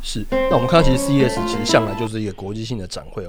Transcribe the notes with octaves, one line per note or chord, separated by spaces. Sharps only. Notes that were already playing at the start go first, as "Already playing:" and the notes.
C4
C5
F2
C#4
A3
F4
A#3
E4
A5